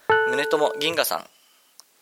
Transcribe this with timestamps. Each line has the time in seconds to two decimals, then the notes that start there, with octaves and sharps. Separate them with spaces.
0.10 A4 F#6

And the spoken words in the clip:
宗友銀河さん。